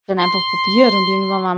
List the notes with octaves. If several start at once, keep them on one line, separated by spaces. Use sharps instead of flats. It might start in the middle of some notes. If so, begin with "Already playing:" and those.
C6